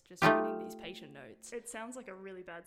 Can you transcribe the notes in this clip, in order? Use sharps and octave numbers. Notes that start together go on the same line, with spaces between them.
A3 D#4 F4 G4